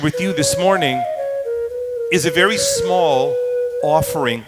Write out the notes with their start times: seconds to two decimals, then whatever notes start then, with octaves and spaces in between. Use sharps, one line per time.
0.13 B4
0.39 C#5
0.66 D#5
0.75 F#5
0.79 F5
0.92 F5
1.05 D#5
1.18 C#5
1.45 A#4
1.70 B4
1.96 A#4
2.23 B4
2.40 B4
2.58 C#5
2.76 A#4
2.93 B4
3.10 B4
3.70 B4
3.80 C#5
4.06 B4